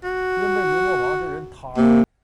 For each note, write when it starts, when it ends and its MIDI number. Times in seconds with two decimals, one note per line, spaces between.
0.04 1.55 66
1.77 2.01 48
1.77 2.01 58